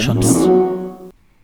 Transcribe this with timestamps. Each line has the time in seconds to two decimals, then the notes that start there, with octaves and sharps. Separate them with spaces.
0.16 F#2
0.22 E2
0.28 F2
0.34 E2
0.40 F#3